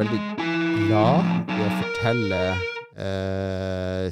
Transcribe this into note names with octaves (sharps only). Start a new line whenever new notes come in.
G#3
E4 G#5
A2 F3
F#3 D#4
A#4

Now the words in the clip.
veldig glad i å fortelle eh,